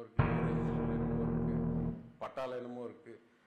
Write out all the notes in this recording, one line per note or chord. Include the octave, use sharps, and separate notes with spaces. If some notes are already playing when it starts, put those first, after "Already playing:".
E1 A#2 D#3 E3